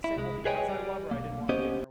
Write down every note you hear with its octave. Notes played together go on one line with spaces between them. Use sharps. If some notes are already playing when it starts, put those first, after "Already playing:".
E4
C2 G#3
G#4 B4 C#5 D#5 G5 G#5
G3
B1 A#3
C#2 B3 C#4 G4 C5 D#5